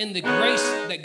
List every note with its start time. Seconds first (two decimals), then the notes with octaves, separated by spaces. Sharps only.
0.24 G#3 B3 D#4 C#5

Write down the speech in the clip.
in the grace that